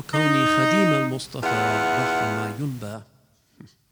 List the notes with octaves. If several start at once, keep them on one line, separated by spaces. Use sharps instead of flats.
D#4
E2 F4 E5 F#5